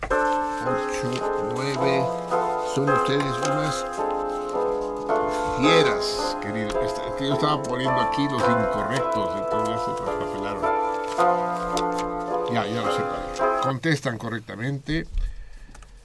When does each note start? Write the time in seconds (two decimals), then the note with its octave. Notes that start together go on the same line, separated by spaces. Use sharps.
0.10 D4 A4 C5
0.66 C4 G#4 C5
1.21 G#3 D4 A4
1.76 F3 B3 E4
2.31 B3 F4 A4
2.87 C4 G#4 C5
3.42 C4 G#4 C5 F5
3.98 G#3 D4 A4
4.53 G#3 B3 D4
5.09 A3 D4 F4 A4
5.63 G#3 C4 G#4
6.18 D4 G#4 C5
6.74 E4 G#4 C5 F5
7.30 C4 E4 A4
7.85 A3 E4 A4 D5
8.40 C4 F4 B4
8.96 E4 B4 E5
9.51 B3 F4 A4 E5
10.06 D4 G#4 D5 F5
10.62 E4 A4 D5 F5
11.17 F3 B3 F4
11.73 D4 F4 A4
12.28 B3 F4 G#4 D5
12.83 C4 G#4 D5 F5
13.39 C4 E4 G#4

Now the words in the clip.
ocho, nueve. Son ustedes unas fieras, querido. Es que yo estaba poniendo aquí los incorrectos, entonces ya se traspapelaron. Ya, ya los separé. Contestan correctamente.